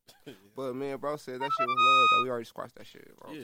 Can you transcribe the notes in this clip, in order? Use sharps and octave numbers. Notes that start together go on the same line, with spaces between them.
A#5
E6
E5
D6
D#6